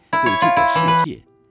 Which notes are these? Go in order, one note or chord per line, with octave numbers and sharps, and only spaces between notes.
E4
C#5
F4
E4
E3
B4